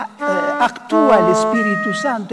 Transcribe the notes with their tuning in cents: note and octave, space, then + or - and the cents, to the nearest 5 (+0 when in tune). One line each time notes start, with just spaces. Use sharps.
D4 -15
A3 -15
D#5 +10